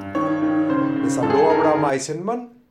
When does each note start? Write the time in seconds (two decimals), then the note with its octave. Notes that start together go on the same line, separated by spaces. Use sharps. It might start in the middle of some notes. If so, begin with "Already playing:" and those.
Already playing: G2
0.15 D#3 C#5
0.42 D#3
0.69 C#3 C5
0.96 C#3
1.23 G2 A4
1.30 G#4
1.36 A4
1.50 D#3 A#4
1.63 A#4